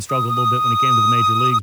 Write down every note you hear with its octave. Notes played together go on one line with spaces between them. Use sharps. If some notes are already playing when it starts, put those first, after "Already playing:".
D#6
D#6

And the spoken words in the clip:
struggled a little bit when he came to the major leagues,